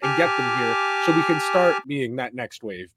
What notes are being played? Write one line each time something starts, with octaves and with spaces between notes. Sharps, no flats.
G4 G#5 A5 D6 F6